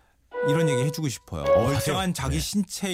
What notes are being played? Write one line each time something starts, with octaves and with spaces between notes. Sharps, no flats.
B4
C#5